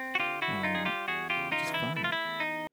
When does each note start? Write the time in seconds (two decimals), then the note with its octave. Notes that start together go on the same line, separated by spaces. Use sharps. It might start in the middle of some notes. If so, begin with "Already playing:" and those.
Already playing: C4
0.15 F#4
0.19 D3 F4 G4
0.42 E4 F#4
0.48 D3
0.63 D#4 F4
0.75 G3 G#4
0.85 F4 G4
1.08 E2 F#4 G#4
1.30 F4 G4
1.37 C#3
1.52 D#4 F4
1.67 E3
1.74 E4
1.96 A3 E4
2.04 F4
2.12 E4
2.25 E2
2.40 D#4